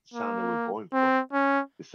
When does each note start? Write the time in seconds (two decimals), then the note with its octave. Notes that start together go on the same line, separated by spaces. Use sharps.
0.14 A#3
0.93 C4
1.33 C#4